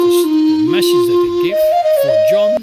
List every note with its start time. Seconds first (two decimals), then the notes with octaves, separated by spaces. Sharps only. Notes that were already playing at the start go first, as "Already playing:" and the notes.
Already playing: F4
0.24 D#4
0.67 F4
1.51 D#5
1.72 F5
1.84 D#5
1.97 C#5
2.08 D#5